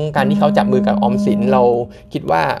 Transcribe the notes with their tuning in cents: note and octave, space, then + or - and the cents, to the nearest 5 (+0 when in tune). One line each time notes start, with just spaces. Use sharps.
G#3 -30